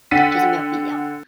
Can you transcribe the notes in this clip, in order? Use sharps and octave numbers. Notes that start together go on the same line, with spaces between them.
D3 F#5 G5 A6 B6 D#7